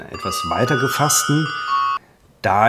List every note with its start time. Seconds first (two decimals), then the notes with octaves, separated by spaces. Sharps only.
0.14 D6
0.22 D#6
0.31 D6
0.67 F#6
0.78 F6
0.91 E6
1.02 D#6
1.19 F6
1.24 E6
1.46 D6
1.68 C#6